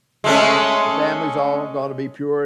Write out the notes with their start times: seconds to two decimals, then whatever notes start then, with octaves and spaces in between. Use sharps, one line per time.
0.24 G#3 A3 C#4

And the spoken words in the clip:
The family's all going to be pure